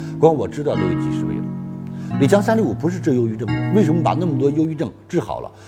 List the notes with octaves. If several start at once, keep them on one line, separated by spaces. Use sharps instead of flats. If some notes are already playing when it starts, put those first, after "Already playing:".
Already playing: D#3 A#3 C#4 E4
C#3 F#3 A#3 D#4
A#2 F#3 B3
B2 A#3 D#4